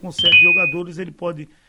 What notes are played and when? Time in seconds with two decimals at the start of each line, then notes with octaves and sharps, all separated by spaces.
0.19 G7
0.25 F#7
0.32 D#7